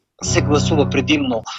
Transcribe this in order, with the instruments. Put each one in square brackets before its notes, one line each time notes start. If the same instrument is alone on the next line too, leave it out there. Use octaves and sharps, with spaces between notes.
[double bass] B1 F#2